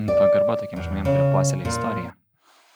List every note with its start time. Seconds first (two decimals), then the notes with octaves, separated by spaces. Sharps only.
0.08 D5
0.76 E2
1.05 C#3
1.65 A#2